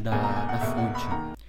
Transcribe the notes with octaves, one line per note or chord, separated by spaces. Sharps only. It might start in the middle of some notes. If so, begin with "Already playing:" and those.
E2 B2 A#3 G#5
A#5
G#5
F#5
E2 B2 A#3 E5
F#5
B5
D#3 A#3 A#5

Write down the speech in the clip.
da, da fonte.